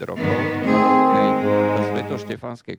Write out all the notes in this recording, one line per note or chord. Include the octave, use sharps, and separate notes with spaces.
G#2 D#3 B3
D#3 A3 C4 G#4
G#3
G#2